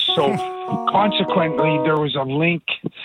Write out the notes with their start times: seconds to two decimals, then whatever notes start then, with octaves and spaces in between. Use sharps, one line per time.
0.08 F#4
0.38 F#4
0.68 A#3
0.98 D#4
1.28 B4
1.58 D#4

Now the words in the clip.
So consequently, there was a link,